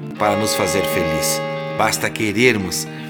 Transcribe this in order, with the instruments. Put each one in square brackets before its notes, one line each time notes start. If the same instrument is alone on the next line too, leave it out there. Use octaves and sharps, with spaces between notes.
[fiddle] G#4 C#5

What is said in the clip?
para nos fazer feliz. Basta querermos